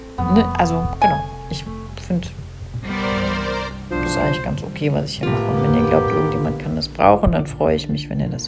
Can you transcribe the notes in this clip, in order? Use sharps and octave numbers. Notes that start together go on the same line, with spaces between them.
B3
G#5
G3 B3 A#4 C5 D5
B1 F3 D4 C5
A2 A#3 B3 F4 G4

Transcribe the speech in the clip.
ne, also genau, ich finde das ist eigentlich ganz okay, was ich hier mache. Und wenn ihr glaubt, irgendjemand kann das brauchen, dann freue ich mich, wenn ihr das